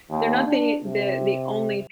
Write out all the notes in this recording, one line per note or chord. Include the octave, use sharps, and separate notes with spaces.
D#2
D4
C3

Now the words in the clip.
they're not the the the only